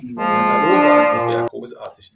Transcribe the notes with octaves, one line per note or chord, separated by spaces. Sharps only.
F3 G#3
D4
A#2